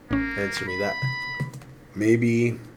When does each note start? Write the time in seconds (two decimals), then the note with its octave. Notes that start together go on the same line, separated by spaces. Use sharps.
0.11 A1 A#3 C#4
0.68 B5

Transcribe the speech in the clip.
Answer me that. Maybe